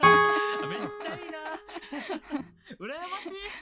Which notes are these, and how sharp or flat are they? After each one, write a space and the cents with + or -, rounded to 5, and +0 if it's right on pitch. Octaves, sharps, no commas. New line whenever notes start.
G#4 +0 C#6 +0